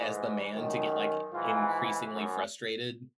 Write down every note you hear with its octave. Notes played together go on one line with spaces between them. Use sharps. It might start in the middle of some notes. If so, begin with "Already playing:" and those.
Already playing: G#2 E3
F#2 D#3
G#2 E3 F4
F#2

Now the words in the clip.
as the man to get like increasingly frustrated,